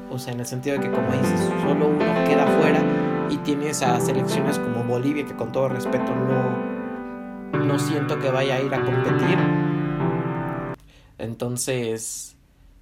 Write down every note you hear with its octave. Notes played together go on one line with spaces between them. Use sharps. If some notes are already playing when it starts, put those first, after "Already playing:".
Already playing: G3 B3
G3 B3
A3 C4
G3 B3
F3 A3
G3
F3
E3 G3
F3 A3
A3 C4
A3 C4
G3 B3
D3 F3
E3 G3
C3 E3
E3 G3
F3 A3
G3 B3
G3 B3
A3 C4
A3 C4
G3 B3
C4
G3 B3
B2 D3
B2
C3
B2 D3
D3 F3
D3 F3
C3 E3